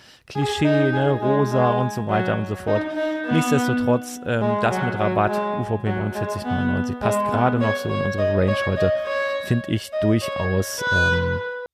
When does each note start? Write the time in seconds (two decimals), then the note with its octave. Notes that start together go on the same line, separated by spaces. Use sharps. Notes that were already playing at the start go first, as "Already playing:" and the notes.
0.35 G#4
0.65 D#4
0.93 G#4
1.23 G#3
1.51 G#3
2.10 F#3
2.67 D#4
2.97 D#4
3.26 B3
4.42 G#3
4.71 F#3
5.00 F#3
5.28 G#3
5.87 F#3
6.15 G#3
6.45 B3
7.03 G#3
7.31 B3
7.61 C#5
7.89 C#5
8.19 D#5
8.48 C#5
8.77 D#5
9.06 C#5
9.93 D#5
10.22 C#5
10.80 B4